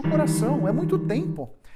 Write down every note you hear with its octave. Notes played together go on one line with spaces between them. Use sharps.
D#3 E3 G3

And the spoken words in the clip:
o coração. É muito tempo.